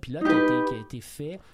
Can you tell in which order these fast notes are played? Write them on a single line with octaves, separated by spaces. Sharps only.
D#4 G4 B4